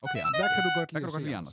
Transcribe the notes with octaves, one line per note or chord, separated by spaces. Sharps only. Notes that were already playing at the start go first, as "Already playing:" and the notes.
F#5
E5
E6
D#5
F#5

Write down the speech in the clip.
okay, Anders. Hvad kan du godt lide kan du godt lide, Anders?